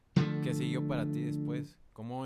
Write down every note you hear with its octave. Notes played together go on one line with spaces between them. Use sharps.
D3 F3 A3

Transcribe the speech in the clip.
¿Qué siguió para ti después? ¿Cómo